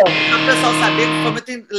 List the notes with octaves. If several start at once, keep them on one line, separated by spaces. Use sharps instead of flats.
D#3 F4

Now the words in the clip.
Só o pessoal saber que foi muito,